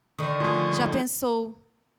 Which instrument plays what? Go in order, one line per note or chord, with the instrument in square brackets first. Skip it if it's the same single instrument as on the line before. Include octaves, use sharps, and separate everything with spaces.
[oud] D3 D#3 [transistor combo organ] C#6 D#6
[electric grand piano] A2 F3 [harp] F4 G#4
[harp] D#4